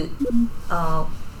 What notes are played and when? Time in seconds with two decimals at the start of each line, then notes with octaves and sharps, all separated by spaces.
0.20 C#4
0.26 B4
0.31 A#3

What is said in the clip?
嗯呃，